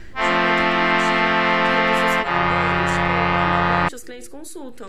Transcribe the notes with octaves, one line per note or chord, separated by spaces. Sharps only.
F3 A3 C4
F2 C#3 F3